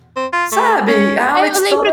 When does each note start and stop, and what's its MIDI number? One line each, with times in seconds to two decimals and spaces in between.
0.16 0.26 60
0.33 0.46 65
0.52 0.74 57
0.88 1.15 61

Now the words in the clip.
Sabe? A Alex eu lembro toda...